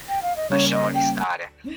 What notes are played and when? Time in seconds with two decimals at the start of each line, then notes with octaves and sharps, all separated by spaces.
0.08 G5
0.22 F5
0.36 D#5
0.50 C#3 G3 A#3 C#4 C#5
0.72 D#5
0.94 G5